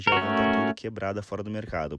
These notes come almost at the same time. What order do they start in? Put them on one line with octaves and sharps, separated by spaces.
A#4 F#4 C#4 A3